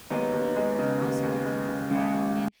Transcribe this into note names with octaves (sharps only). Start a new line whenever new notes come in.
D#2 B3 D#4
D#2
G#3
C#3
D#2
D#2
G#3
C#3
D#2 G#3 C#4
D#2